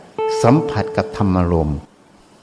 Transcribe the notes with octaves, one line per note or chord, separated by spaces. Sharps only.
A4